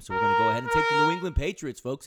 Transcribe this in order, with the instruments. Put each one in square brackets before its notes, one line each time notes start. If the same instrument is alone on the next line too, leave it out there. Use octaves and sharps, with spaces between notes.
[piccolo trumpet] A#4
A#4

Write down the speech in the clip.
So we're going to go ahead and take the New England Patriots, folks.